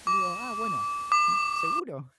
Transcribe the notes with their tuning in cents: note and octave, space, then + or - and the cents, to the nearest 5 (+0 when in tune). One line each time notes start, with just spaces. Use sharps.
D6 -20
D6 +35